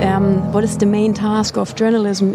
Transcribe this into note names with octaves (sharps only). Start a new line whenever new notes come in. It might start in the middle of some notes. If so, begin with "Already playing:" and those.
Already playing: E2 B2 G#3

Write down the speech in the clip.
Um, what is the main task of journalism?